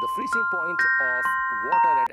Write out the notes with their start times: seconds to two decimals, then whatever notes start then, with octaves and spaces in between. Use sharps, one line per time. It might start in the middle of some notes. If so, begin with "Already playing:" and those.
Already playing: C6
0.33 F6
0.79 G6 A#6
1.25 C6
1.72 A#5